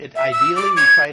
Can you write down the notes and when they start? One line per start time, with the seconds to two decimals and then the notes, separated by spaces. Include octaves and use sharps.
0.16 E5
0.32 E6
0.56 D6
0.77 G#6